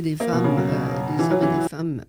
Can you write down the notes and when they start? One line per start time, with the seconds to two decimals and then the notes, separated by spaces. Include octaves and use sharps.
0.20 A#3
0.33 B2
0.44 C#3
0.57 F#3
1.19 E3
1.30 F#3
1.42 E3